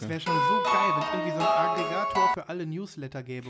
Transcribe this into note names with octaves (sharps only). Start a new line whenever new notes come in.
B4
D#5 A5 C#6
D#4
G#4 C#5 E5
C#5
F#5 B5